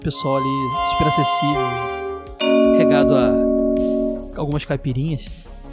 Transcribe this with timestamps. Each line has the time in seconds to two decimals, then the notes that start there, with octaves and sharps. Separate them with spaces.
0.16 C6
0.73 F5
1.54 G4
2.40 A#3 C#4 F#4 D5 D#5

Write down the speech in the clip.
pessoal ali, super acessível e regado a algumas caipirinhas.